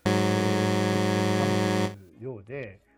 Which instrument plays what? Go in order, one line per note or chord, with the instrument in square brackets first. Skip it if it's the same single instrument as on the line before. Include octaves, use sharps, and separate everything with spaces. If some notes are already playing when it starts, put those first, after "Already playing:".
[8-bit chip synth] G#2 F#3